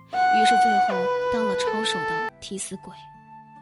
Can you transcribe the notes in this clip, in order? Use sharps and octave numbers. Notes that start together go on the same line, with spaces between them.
F#5
B4
A4